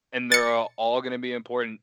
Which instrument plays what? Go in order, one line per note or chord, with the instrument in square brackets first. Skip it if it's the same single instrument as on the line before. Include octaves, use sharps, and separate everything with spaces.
[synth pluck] A6 C#7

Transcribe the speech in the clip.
And they're all going to be important.